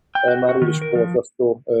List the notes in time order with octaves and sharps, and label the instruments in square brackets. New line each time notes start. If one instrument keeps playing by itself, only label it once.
[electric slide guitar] G5
F#4
F#4
D#3
A#4
F3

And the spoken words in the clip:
eh, már úgyis borzasztó